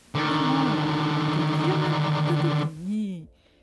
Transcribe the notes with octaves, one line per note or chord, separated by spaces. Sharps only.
D3 D#3